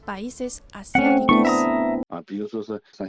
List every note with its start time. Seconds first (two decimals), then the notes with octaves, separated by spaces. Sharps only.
0.95 A3 C4 C#4 F#5
1.29 A3 B3 D4 E4 C#6
1.45 E5 A#5 D#6